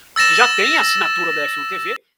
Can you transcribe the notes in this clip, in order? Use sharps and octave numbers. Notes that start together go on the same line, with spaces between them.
E6 A6 A#6 E7